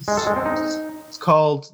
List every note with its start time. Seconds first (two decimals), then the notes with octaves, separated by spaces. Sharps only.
0.08 G#3
0.17 A4
0.27 G#3
0.36 C4
0.46 D#4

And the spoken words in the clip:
It's called